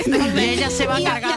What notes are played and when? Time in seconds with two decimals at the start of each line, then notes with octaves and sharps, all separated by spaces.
0.16 F2 C#4
0.40 F2 F4
0.65 F2 B4
0.85 C#5
0.89 C#3 D5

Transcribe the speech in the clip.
Y ella se va y, cargada.